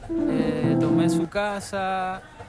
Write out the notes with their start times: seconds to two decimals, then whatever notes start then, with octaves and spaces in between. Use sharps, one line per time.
0.09 E4
0.18 D4
0.29 C4
0.38 G2 B3
0.63 C3 E3 C4
0.89 E3 F3 F4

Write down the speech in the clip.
eh, tomé su casa